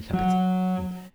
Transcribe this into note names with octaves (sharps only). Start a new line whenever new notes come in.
F#3